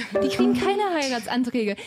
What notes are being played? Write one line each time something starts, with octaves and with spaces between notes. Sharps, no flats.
G4 D5
B3
G4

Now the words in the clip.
Die kriegen keine Heiratsanträge.